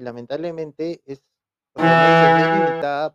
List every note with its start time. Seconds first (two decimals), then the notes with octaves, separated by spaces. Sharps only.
1.80 E3